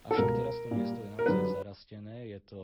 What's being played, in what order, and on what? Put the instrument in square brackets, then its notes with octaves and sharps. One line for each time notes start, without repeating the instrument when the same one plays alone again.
[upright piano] A4
C#2 B2 G3 A#4
A#2 G3
A#4
F#2 D3 G3 B4